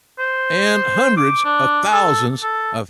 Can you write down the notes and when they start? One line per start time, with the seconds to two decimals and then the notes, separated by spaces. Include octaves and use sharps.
0.19 C5
1.17 D6
1.45 D4
1.92 A4
2.43 A4